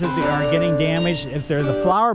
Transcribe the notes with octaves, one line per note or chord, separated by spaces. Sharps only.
C4 B4 C5
D4 A4 A#5
A#5
D4 G4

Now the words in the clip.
that are getting damaged, if they're the flower